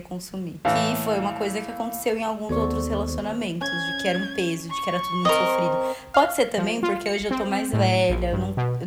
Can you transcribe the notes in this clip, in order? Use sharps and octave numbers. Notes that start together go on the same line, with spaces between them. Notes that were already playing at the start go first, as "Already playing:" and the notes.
A2 E3 F5
D#2 D#3 B3 F#4 A4 C5 D5 C#6
C#4 G#6
C#6
C4 A#4 D#5
F5
F3
F4
C#7
C4
A2
A#1
G2
B2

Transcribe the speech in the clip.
consumir. Que foi uma coisa que aconteceu em alguns outros relacionamentos, de que era um peso, de que era tudo muito sofrido. Pode ser também porque hoje eu tô mais velha, eu não, eu